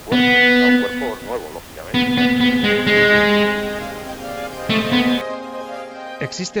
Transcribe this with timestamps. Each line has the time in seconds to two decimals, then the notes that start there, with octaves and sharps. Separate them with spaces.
0.12 B3
1.94 B3
2.18 B3
2.41 B3
2.64 G#3
2.87 G#3
4.70 A3
4.92 B3